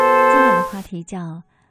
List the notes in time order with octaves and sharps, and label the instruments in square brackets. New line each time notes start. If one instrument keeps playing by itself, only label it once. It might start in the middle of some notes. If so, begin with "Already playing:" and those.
Already playing: [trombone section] B2 B3 A4 C5